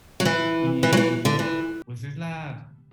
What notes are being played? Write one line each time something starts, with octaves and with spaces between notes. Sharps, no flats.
F#3
E3
E3
F#3
E3
D3
E3